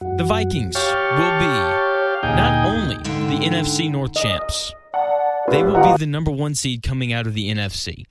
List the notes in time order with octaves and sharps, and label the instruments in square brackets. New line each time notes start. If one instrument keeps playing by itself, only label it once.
[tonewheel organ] F#2 F#4
[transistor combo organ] G4 F5 [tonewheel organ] C#5 A5 C#6
[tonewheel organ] D2 A#2 [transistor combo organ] D#4 G#4 G5
[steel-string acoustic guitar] G#2 D3 G5
[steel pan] D#5
[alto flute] D5 [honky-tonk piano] F#5 A5
[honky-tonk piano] A2 F4 [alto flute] G4 [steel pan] B4
[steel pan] F4 D#5 F#5 [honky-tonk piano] G5 A#5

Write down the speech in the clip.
The Vikings will be not only the NFC North champs, they will be the number one seed coming out of the NFC.